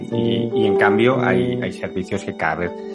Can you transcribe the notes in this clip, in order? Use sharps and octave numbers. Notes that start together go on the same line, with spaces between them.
A#2
G4
B2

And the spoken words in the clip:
y, y, en cambio hay, hay, servicios que cada vez